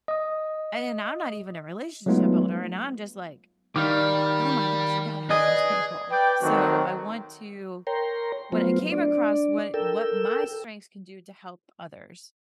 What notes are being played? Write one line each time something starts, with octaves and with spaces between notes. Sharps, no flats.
D#5 D#6
F#3 G#3 A3 B3 D#4 F4
D#3 G3 D5 F5 D6
G#4 B4 D5 D#5 G#5
B4 D5 G5
D#3 F#3 A3 C4 F#4
A#4 C#5 G5 A#5 C6
F#3 A3 B3 F4 C5
D4 D5
A4 A#4 G5 E6